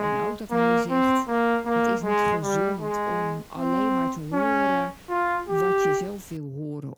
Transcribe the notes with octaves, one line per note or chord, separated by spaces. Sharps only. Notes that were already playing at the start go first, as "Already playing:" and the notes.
Already playing: G#3
A#3
C4
A#3
A#3
G#3
G3
G#3
C4
C#4
F4
G4